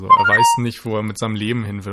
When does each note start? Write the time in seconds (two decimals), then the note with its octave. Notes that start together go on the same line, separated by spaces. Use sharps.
0.09 C6
0.16 A#5
0.23 F6
0.31 A#6
0.38 A#5